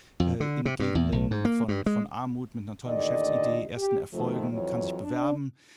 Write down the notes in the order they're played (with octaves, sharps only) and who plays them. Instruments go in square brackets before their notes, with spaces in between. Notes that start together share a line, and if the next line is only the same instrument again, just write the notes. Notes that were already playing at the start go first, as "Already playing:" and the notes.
[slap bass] F2
D3
C3
G2
E2
B1
G#2
A#3
G2
G#3
[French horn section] D#2 A2 D3 D5 D#5
G4
F2 C3 D#3 F3 A3
F2 E3 F#3 C#5
D4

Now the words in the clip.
äh, in Gegenden von, von Armut mit einer tollen Geschäftsidee, ersten Erfolgen kann sich bewerben.